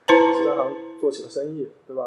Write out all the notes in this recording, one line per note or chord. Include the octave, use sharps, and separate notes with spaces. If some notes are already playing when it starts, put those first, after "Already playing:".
E4 B4 C5 A5 A#5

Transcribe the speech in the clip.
十三行做起了生意，对吧？